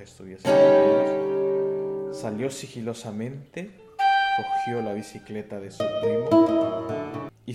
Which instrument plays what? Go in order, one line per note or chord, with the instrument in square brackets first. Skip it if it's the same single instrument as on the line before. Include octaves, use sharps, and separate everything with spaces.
[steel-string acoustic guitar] D3 G3 C#4 D#4 G4
[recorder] G5
[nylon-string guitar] D#5
A#4
E4
D#5
F#2
D3
C#3